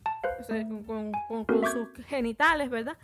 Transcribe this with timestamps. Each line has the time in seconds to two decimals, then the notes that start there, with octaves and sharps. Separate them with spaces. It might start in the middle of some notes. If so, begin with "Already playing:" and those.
0.06 A5
0.24 B4 C5 F5
0.51 A3
1.14 G#5
1.49 A#3 C4 C#4 F#4 A4 A#4
1.63 E5 C#6 D6 G6 G#6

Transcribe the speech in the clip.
o sea, con, con- con- con sus genitales, ¿verdad?